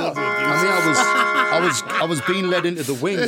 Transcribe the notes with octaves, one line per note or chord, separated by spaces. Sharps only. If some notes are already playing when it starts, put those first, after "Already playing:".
G#3 F4 C6 C#6
C#5 C#6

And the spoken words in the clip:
loads of abuse. I mean, I was, I was, I was being led into the wing.